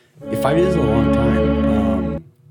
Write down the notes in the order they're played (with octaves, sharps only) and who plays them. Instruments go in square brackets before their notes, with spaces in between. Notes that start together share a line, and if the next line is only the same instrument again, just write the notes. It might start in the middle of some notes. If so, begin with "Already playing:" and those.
[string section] D2 D3 A3 C#4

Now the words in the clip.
yeah, five days is a long time. Um,